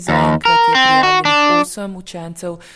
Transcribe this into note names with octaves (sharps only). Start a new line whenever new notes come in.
D#2
A#4
C4
F#4
D4